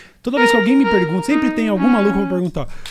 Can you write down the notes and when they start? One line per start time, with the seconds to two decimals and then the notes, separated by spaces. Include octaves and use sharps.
0.38 A#4
0.85 A#4
1.31 D#4
1.78 C#4